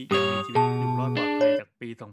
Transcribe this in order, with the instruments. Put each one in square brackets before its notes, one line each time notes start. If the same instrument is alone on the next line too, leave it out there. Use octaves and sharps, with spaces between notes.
[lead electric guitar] G2 C#5 [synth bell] G4 D#6 F7
[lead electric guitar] B2 [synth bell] G#4 A5
[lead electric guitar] D4
[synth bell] C#5